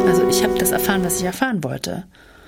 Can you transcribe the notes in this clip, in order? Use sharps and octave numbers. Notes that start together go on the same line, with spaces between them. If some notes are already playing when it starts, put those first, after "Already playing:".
Already playing: G3 B3 F#4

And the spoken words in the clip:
Also ich habe das erfahren, was ich erfahren wollte.